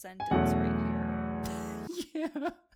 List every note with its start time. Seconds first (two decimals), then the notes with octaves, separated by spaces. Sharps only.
0.20 G#5
0.31 E2 B2 F#3 A3 C#4 F#5